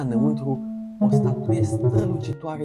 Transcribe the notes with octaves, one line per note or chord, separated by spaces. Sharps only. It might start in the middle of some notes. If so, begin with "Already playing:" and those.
A3
G#3
C#3
B2
A2
G#2
A2
B2
A2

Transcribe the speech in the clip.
înăuntru o statuie strălucitoare